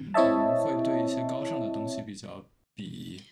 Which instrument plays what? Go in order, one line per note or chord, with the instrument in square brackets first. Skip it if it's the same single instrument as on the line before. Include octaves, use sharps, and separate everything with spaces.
[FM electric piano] C4 E4 C#5 D#5 E5 A5